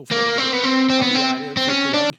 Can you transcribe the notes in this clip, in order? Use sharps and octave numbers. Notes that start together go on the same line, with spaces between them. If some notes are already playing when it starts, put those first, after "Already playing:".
A#3
C4
B3
C4
C4
B3
C4
C4
C#4
D4